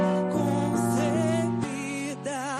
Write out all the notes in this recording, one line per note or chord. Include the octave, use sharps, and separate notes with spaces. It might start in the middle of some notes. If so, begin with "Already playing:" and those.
Already playing: F#3 D5
A#2
A#2
A#2